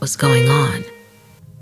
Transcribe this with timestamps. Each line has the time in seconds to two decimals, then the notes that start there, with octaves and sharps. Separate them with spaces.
0.23 A#4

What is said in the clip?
was going on.